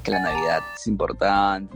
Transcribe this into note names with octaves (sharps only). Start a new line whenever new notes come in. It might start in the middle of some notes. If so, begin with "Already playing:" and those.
F#5 G#5 A6
A5 D6
G#5 A#5
D6
D6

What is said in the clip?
que la Navidad es importante.